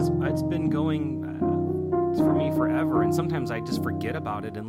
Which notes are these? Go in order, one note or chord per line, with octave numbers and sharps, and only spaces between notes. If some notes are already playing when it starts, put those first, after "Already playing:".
Already playing: F2 C3 D#3 F4
D#4
F#2 D#3
F#2 D#3 F4
F#4
F4
F#2 D#3 D#4
F4
D#4
D#4
F#2 D#3 F4
F#2 D#3